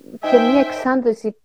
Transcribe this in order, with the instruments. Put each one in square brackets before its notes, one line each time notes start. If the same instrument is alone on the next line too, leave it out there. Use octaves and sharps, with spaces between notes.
[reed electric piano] D#4 D#5 G#5 [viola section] C5 E5 G5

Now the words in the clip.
και μία εξάντληση